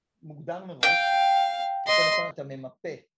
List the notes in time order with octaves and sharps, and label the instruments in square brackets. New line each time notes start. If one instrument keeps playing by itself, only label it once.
[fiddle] F5 [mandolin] G5
[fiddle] D#5 C6